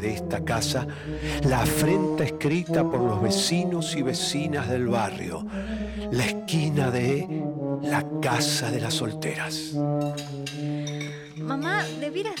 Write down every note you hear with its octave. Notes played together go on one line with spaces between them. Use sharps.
F#3
F3
E3
D#3
D3
D#3
D#3
D3
D#3
E3
F#3
G3
F3
D#3
E3
F3
F#3
F3
F#3
G3
F#3
G#3
G3
A3
G#3
G#3
G#3
F#3
F#3
F3
F#3
D#3
D3
C#3
D3
D#3
D#3
D3
D3
E3
D#3
D3
C#3
D3
D#3